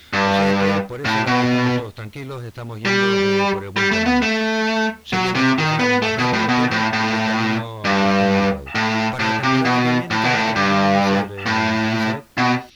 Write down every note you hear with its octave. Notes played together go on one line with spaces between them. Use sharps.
G2
A2
B2
G3
G3
A3
B3
A3
F#3
C3
D#3
B3
A3
B2
A2
B2
A2
A2
G2
A2
A2
C3
B2
A2
B2
A2
G2
A2
B2